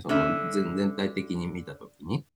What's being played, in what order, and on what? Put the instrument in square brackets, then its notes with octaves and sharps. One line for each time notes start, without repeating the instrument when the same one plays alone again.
[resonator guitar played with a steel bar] D3 C#4 E5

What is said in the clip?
その全全体的に見たときに。